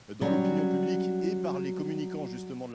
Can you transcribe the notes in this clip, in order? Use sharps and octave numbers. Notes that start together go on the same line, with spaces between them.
F#3 G3 C#4